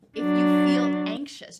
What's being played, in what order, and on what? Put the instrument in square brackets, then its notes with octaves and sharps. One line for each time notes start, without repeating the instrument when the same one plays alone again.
[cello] F#3 D4